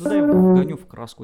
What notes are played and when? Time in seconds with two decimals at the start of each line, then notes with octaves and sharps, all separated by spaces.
0.05 D4
0.32 F#3